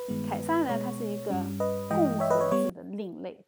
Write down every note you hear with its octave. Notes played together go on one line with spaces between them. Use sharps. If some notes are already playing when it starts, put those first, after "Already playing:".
Already playing: B4
G2 D#3 G#3 B3
B2 G#3 B3 C#5
G2 G3 C#4
B4 D#5
G2 E3 G#3 D#5 G5
C#5 E5
B4 D#5
C#5
G3 B3 C#5